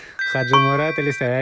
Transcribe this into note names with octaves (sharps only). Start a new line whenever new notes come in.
G6 B6
C#6 D7